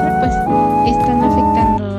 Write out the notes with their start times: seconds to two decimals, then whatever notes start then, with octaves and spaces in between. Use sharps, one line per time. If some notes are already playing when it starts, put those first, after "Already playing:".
Already playing: E2 C#3 F#3 A3 F#5
0.46 A2 E3 B3 D4 G#4 G#5
1.20 G#2 G#3 D4 A5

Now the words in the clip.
ver, pues están afectando